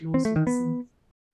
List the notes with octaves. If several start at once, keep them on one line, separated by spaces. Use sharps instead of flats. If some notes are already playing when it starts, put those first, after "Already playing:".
C4
A3
D#3
B3